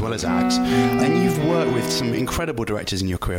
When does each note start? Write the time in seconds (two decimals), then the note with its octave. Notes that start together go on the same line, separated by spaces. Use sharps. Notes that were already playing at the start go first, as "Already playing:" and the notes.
0.22 F#3 B3
0.68 A#2 G4
1.37 E3 B3 D#4 G4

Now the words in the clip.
well as acts, and you've worked with some incredible directors in your career.